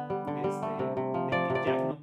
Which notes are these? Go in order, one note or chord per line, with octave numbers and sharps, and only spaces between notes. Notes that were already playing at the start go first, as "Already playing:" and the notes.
Already playing: D3 B3
G3
D3
G3
A3
C3
C3
F3
F3 D5
C3
D5
C3